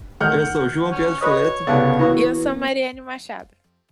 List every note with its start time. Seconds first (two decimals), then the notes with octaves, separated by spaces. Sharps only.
0.20 A2 D#3 F#5 F6 G6
0.92 C#4
1.21 F#4 B4 C#5 D#5
1.67 C2 C#3 B3 A4 D5 F#5
1.99 E3 A#3 B3 F#4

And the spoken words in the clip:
Eu sou o João Pedro Foleto. E eu sou Mariane Machado.